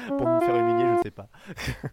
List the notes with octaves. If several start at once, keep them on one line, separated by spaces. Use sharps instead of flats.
C#4
E4
F4